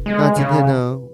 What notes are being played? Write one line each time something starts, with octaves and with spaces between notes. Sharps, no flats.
G#3
C#3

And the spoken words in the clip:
那今天呢，